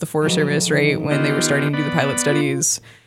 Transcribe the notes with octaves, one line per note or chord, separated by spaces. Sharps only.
F2 G#2 B2 F#3
D#3
B3 F4 G4 D#5
B3 D5 B5
F4